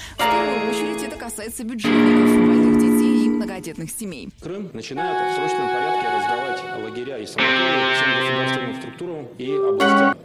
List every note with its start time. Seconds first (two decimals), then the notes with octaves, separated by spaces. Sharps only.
0.19 E3 A3 A#3 G#4 D5 F5 A#5
1.84 A#3 D4 E4 G#4 A#4
4.97 F#4 G#5
7.40 C3 C4
9.41 G4
9.80 G#3 C#4 B4 F#5 G5